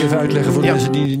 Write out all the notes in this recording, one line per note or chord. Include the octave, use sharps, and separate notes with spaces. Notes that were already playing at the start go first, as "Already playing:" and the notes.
Already playing: D3
B3
G3
F3
G4
C4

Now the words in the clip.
ik even uitleggen voor de mensen die,